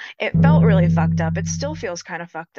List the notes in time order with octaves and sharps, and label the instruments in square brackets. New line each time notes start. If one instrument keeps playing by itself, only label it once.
[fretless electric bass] F#1 E3